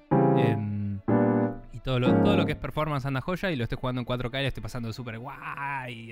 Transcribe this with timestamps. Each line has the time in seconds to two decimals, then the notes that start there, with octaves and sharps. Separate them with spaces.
0.11 C#3 E3 G3 C4
1.08 A#2 G3 B3 D4
2.05 G#2 F3 A#3 C#4